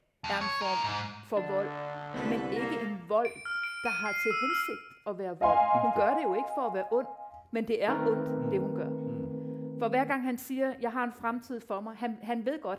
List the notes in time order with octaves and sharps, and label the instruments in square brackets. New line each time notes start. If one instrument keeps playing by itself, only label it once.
[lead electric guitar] F2
C#5
E4 A#4
G#2
[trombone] D3 [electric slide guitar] D4
[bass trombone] C2 [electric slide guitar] B3 C4 E4 [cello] A4 B4
[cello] A#3 A4 [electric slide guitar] A#4
[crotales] D7
F6
D7
D#7
C7
E6
F6
[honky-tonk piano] D#5 F5 G#5 C6
[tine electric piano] D#3 A3 C4 A#4 B4